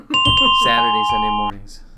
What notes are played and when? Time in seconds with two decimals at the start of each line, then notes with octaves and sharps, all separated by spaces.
0.14 C6 F7
0.25 G7
0.37 F7
0.46 C6
0.78 G#5
1.09 G#5